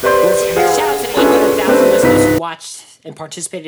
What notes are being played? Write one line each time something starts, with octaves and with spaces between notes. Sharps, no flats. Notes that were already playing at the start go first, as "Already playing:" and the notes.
G4 B4 C5 D5 C6 G6
G#4 F5 F#5
C#4 D4 F4 G#4 A4 B4
A3 C4 D4 G4 B4
C#2 G#2 B4 B6